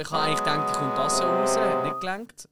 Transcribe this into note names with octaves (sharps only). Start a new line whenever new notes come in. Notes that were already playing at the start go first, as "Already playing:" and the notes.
F#3 G#3 B3 D#6
C3